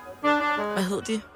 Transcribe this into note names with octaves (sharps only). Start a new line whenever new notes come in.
D4
D4
G#3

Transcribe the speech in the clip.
hvad hed de?